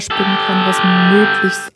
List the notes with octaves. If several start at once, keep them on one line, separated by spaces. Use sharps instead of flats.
G4 A4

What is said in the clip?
spinnen kann, was möglichst